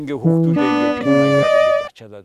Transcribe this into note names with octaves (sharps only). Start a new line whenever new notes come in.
E3
B3 D4
C#3 D5
D#5